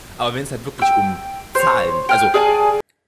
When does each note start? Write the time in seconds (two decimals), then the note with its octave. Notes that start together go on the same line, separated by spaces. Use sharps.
0.79 G5 E6
1.55 C5 C#5
2.09 G5 F6
2.34 G#4 D5 G#5 A5